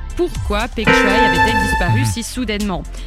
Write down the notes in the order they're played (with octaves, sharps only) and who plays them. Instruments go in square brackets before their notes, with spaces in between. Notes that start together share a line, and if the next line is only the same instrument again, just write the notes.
[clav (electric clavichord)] C4 A#4 B4 [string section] A5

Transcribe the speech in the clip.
pourquoi Peng Shuai avait-elle disparu Mhm. si soudainement.